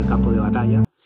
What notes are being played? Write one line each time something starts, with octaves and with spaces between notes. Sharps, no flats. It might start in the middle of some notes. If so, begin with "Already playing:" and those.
Already playing: C2 A2 C3 A3
D2 A2 A3